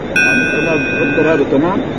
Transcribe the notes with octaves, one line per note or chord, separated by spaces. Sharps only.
F#6 G6 D#7 E7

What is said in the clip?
يعني كما اذكر هذا تمام.